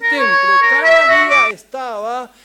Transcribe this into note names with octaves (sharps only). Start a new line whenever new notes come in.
A#4
C#5
A#4
E5
F#4
D6